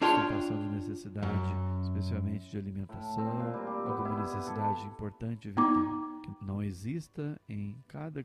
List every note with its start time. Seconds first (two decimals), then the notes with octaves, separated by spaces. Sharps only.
0.02 D4 F4 C#5 G5 C6
1.23 F#2
2.89 A2
3.18 C4
3.40 A#2
3.54 G3
3.67 G4
3.86 B3
4.05 E4
4.31 B4
4.47 A4
5.57 B3 D#4 D6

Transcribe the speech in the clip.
que estão passando necessidade, especialmente de alimentação, alguma necessidade importante e vital. Que não exista em cada